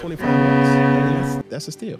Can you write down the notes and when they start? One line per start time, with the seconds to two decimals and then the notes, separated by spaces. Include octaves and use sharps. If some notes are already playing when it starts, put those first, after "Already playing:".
0.20 C#3 B3